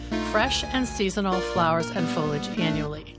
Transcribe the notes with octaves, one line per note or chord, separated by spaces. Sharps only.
A3 D#4 F4
D2 G#5
F4 A#4 D5
A#4
G3 B3
A3 D4